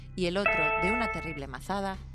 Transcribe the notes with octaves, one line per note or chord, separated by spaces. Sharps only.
A4 E5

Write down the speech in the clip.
y el otro, de una terrible mazada,